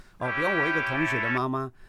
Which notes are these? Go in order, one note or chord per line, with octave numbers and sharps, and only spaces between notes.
A3 C#4 E4 G4
A4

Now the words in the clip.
哦，比方我一个同学的妈妈，